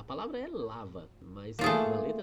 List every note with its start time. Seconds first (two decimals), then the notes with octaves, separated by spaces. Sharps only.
1.59 A#3
1.61 F4
1.64 G#4
1.66 A3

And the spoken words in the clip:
a palavra é lava, mas na letra